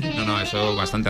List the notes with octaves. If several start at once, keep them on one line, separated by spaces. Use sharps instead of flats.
D#4
D4
E4
D#4
E4
F4
F#4
G#4
G4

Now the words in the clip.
No, no, eso bastante.